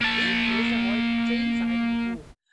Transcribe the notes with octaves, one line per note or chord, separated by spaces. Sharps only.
A#3 A5